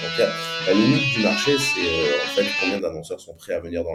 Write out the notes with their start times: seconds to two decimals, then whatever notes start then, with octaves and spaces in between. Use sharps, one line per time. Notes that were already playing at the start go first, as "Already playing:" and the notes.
Already playing: E3
0.62 E3
0.73 D3
0.94 C#4
1.16 D4
1.30 F#4
1.45 E4
1.60 D4
1.81 C#4
2.03 B3
2.24 C#4
2.41 C#4
2.47 D4
2.59 G4